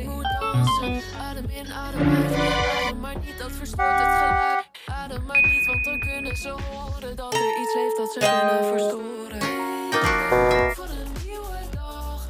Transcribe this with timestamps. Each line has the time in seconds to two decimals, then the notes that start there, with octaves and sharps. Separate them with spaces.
0.25 G5
0.41 A4
0.54 B2
0.67 C6
0.83 B3
1.93 D3 F3 C#4 D4
2.28 B4 D5 F#5 B5 C6 D6
3.79 G4 F#5
5.35 D#7
7.32 A4 A#5
8.21 G#3 D#5 F#5 G5
9.41 C#4 F4 A#4
9.59 A#5
9.92 A#3 D#4 G5 F6 A6 A#6
10.04 F3 A#3 F#4 D6 C7 D7
10.31 B2
10.51 E5 A#6 C7